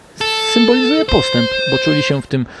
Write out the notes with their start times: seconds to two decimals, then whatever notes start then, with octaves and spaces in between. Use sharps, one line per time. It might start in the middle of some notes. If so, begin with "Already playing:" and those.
0.21 A4
1.09 C5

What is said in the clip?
symbolizuje postęp, bo czuli się w tym